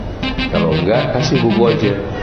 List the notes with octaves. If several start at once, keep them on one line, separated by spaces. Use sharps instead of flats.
C4
C4
G#3
D#3
D3
D#3
F3
G3
D#3
C3